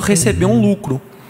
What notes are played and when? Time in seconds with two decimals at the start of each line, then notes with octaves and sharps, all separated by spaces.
0.12 E3
0.22 B2
0.32 F2
0.42 B2